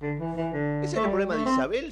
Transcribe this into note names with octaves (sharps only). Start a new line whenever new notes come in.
D3
E3
E3
D3
A3
G3
A3
C4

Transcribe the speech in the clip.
¿Ese era el problema de Isabel?